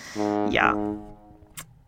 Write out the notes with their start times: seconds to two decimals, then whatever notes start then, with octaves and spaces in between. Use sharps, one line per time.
0.16 G#2
0.61 G#2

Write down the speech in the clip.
yeah.